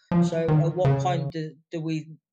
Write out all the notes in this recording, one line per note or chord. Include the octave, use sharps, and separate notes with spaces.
F3
D#3
C#3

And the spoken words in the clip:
So at what point do, do we